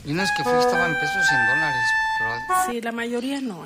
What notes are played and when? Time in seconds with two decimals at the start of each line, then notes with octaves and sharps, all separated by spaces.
0.19 G#5
0.45 B3
0.74 G5
1.28 A5
2.49 F#4